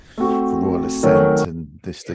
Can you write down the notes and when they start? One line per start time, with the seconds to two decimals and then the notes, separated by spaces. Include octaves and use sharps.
0.18 A3 C4 F#4
1.03 D#3 F#3 A3 C#4